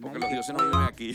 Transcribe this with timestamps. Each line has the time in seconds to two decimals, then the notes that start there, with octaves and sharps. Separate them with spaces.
0.22 F#5
0.59 E6
0.73 F2 C6 D#6